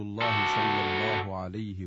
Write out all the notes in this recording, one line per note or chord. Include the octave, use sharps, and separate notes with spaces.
F#4 A4